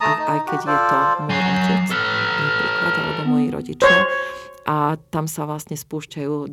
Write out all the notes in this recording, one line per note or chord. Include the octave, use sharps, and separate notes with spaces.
A3 A5 A#5 D#6
D#4
F#4 G4
F4 A4 C5 D5
F#3 G#5 C7
A4 B4 F6
B3
C5 C#5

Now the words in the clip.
aj keď je to môj otec, napríklad, alebo moji rodičia, a tam sa vlastne spúšťajú